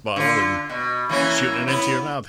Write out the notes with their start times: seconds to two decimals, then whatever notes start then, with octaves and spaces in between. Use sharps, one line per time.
0.16 D3 F4
0.70 B2
1.09 E3 A#3 C#4
1.68 B3 E4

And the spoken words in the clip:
bottle and shooting it into your mouth,